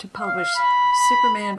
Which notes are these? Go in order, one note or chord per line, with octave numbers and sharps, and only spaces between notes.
F5
B5
B5